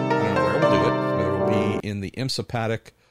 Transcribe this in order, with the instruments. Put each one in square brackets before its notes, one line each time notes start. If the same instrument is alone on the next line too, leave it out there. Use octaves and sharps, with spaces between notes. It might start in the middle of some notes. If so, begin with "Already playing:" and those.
Already playing: [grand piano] C3 D#3 G3 [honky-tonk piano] A4
[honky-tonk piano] A#4
C5
[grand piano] C3 D#3 G3 [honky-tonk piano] D5
[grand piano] A2 G3 D4 F#4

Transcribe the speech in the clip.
I don't know where we'll do it, whether it will be in the IMSA paddock